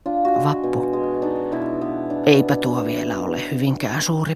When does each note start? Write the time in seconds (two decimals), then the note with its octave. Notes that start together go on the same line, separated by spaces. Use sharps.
0.06 D4 F4
0.25 F#4
0.34 G#3
0.64 B2
0.93 G#3
1.22 D4 D#4
1.52 B2 E4
1.81 B3
2.10 D4